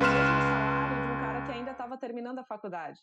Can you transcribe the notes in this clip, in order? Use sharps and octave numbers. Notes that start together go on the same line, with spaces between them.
C#2 B4 C6 F6 E7